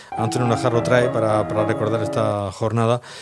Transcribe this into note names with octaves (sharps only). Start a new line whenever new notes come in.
G5
E3 F#5 G#5
C#3
F5 G5
E3
E2 D5 E5
C#3
C#5 D#5
E3
E2 D#5 F5
E3
C#5 D#5
C#3
E3 D5
C#3
D5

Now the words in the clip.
Antonio Najarro trae para, para recordar esta jornada,